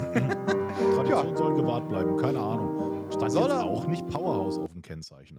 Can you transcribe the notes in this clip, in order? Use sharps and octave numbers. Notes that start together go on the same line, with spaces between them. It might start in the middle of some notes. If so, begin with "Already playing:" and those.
Already playing: F2
C3 G3
G2
G3 A#3 G4
C3
F3 D#4 A#4
D#3
G3 D#4 A#4
C3
D#3 A#3 D#4
G2
G3 D#4 G4
F3
C4 F4
F3
A#3 D#4 G4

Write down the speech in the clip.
Ja. Traditionen sollen gewahrt bleiben, keine Ahnung. Stand Soll jetzt auch nicht Powerhouse auf'm Kennzeichen.